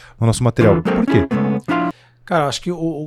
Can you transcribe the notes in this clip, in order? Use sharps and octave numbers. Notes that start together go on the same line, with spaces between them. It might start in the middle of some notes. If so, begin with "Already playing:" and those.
E2 D3 E3 F4 B4
F#3 G#3 A#3 C4 A4 G5
C#4 E4 G#4
C#3 E3 G#3 A3 B3
F3 D4 E4 G4 F5 C6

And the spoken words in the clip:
no nosso material. Por quê? Cara, acho que o,